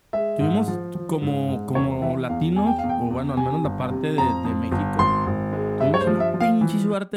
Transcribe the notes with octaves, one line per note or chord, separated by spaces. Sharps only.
G#3 E5
G#2
F3
F3
G#2
G#2
E1 C#5
E3 E5
E2 F5
E2 G#5
G5
E2 F5
G5
E2
C3 G#5
G1
C3
F2 A#5
F2
G1
G#1 C6
G#1
G#3
G2 E5
C#5
C5
F3
E5
F3
F5
E3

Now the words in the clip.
tuvimos como, como latinos, o bueno, al menos la parte de, de México, tuvimos una pinche suerte